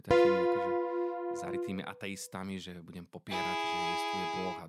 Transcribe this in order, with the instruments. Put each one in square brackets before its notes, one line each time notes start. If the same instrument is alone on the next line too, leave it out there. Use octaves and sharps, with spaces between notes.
[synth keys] F4 [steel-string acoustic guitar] B4
[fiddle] E4 G#4